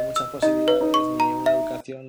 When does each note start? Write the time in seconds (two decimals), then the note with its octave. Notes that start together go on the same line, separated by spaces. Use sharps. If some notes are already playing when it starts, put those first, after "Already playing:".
Already playing: D#5
0.16 E6
0.42 D#4 D#5
0.68 B4
0.81 D#4
0.94 C#6
1.20 A#5
1.46 E5